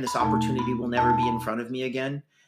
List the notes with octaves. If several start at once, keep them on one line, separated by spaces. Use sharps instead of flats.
B5
E2 B2 A3 A5
B5
E2 B2 B3 A5
A5
B5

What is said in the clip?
This opportunity will never be in front of me again.